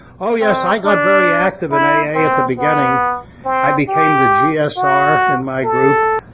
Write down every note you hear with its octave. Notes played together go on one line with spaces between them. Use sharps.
C4
D4
E4
C4
B3
C4
G4
F#4
A4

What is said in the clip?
Oh yes, I got very active in AA at the beginning. I became the GSR in my group,